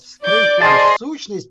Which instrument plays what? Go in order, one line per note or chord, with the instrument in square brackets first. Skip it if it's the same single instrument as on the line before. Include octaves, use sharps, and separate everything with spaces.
[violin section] D5 [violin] D6 G6
[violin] G#4 D#5 [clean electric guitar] C5 A5 [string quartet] C6